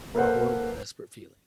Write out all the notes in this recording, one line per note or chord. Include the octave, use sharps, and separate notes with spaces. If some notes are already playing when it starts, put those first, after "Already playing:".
A#3 A4 B4 C5 F#5